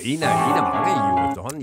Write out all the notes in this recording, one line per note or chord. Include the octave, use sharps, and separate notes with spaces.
G#2 E3 G3 G4 D#5
C4 C#4 F#4 G4 A4
F#3 D4 D#4
A#2 G#3 C#4 D4 E4
C#4
B4 F5